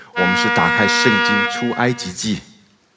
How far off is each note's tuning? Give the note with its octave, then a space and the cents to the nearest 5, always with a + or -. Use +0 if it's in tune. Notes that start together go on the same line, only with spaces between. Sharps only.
A#3 +40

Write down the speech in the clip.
我们是打开圣经出埃及记。